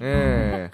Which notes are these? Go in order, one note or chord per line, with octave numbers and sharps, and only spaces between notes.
C2